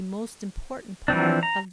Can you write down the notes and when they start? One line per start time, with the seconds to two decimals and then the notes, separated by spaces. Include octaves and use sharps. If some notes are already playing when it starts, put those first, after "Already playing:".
1.08 E3 F3 C4 D4
1.43 A#5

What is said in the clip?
most important part of